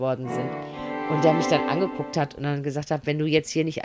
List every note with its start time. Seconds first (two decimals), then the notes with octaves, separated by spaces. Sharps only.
0.25 D3 E3 A#3 F#4
0.72 B3 C4 D4 G4 A4 C5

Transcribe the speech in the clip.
worden sind und der mich dann angeguckt hat und dann gesagt hat, wenn du jetzt hier nicht